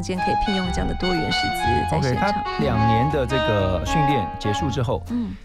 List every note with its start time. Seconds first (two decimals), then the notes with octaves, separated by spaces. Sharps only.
0.18 G#5
0.46 F#5
1.03 F#5
1.31 F#5
1.60 G#5
2.16 G#4
2.45 F#4
2.74 C#4
3.30 D#4
3.87 C#4
4.44 C#4